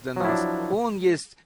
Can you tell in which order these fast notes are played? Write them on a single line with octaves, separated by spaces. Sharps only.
F#3 F3 E4 D4